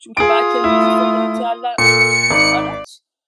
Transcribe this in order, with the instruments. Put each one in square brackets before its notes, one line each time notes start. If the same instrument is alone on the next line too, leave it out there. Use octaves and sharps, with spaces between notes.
[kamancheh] F4 D#6 [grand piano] G#4 D7
[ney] A3 [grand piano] E4
[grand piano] A#2 [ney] A4 [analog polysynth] C#7
[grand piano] G#1 [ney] D#4 [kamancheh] D5